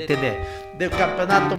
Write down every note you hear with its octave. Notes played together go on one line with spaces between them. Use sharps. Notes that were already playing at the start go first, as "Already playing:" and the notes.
G4 D#5
G#3 A#3 E4 F#4 C5 D5
D3 F3 D#4 F#4 G4